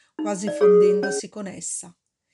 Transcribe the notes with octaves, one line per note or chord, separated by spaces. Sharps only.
D#4
D5
G#4 C#5
C#4 C#5